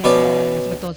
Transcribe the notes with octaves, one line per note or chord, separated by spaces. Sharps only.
B2 B3 C#4 B4 D5